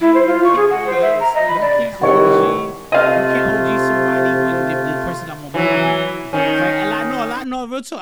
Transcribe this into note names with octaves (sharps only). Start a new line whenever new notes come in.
E4
C5
F4
C#6
G#4
F#5
C5
E5
A#5
D#5
B5
D5
C3 D#3 E3 G3 C#5 F#5 C#6 C#7
C3 A3 F4 D#5 F5
E3 F#3
D#3 C#4